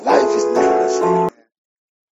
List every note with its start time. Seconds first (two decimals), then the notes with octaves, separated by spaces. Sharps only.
0.09 A3 F4 G#4 B4
0.55 A3 C#4 F#4 A4
1.01 F3 A3 F4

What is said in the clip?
life is never the same.